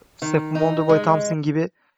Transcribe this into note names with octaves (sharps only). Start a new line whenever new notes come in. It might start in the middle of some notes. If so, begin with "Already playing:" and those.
D#3
D#4
G#3 D#5